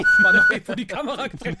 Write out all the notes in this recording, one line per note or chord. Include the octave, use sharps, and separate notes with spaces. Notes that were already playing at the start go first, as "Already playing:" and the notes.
F#6